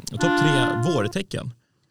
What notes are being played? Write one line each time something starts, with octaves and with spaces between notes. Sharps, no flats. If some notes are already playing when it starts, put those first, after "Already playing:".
D4 F4